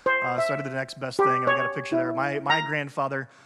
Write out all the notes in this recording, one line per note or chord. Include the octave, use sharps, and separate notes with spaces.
C5
E5
G4
C#5
E4
A#5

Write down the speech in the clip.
Uh, so I did the next best thing, and I got a picture there. My, my grandfather,